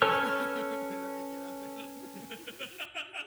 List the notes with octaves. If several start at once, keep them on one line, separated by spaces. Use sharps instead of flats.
C#4 A4 B4 C#5 F6